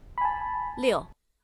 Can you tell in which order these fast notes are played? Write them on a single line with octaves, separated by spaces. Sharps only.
B5 G#5 A5